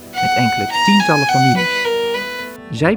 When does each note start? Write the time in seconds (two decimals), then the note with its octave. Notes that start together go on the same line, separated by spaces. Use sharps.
0.14 F#5
0.71 A#5
1.00 G#5
1.29 F#5
1.57 B4
1.85 A#4
2.14 B4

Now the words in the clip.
met enkele tientallen families. Zij